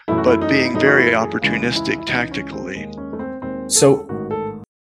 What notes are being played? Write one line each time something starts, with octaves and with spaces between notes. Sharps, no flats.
F#2 E3 A3 E4
F#4
E4
D#4
E4
F#2 E3 A3 D#4
F#4
E4
G#4
C#2 C#3 E3 G#3
E4
E4
C#2 C#3 E3 G#3 D#4
C#4
C4
D#2 D#3 G#3
C#4
A3
C4
D#2 D#3 G#3 C4
A4
A1 G#2 D#3 F#4
A4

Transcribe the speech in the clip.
but being very opportunistic tactically. So,